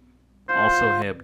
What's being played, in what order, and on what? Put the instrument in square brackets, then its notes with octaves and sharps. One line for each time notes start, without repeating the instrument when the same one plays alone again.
[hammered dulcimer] F4 F#5 [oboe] C5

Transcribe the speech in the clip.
also have